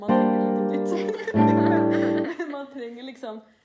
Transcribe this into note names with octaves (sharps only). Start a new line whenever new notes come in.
G3 A#3 D4 G4 C5
A2 G3 D4